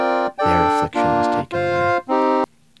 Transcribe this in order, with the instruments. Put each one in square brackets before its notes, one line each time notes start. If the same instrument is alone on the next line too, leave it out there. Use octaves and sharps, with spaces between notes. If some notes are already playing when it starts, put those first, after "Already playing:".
Already playing: [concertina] C4 F4 A#4 D5 G5
D4 A4 D5 G5
A#3 D4 F4
F4 C5 F5
C4 D#4 G4